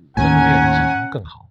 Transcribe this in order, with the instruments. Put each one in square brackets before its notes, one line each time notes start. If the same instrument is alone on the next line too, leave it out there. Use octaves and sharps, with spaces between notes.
[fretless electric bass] D#2 A2 [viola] C#4 A#5 [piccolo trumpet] F#5 [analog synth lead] G#5